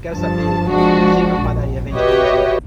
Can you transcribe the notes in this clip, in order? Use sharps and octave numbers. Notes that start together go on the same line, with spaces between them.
G2 F3 A5
F3 G#3 D4 F#4
A#1
F#4 G4 B4 C#5 D#5 E5